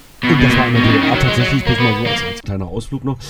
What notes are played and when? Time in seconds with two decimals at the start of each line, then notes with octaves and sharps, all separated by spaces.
0.25 B2
0.41 B2
0.51 A#2
0.76 B2
0.84 D#3
0.89 C#3
1.03 D#3
1.15 F#3
1.28 G#3
1.41 F#3
1.67 A#3
1.80 B3
2.06 A#3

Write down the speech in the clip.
Und das war in der DDR tatsächlich, bloß mal so als, als kleiner Ausflug noch,